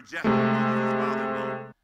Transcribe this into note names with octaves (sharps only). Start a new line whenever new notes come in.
C3 G#3 A3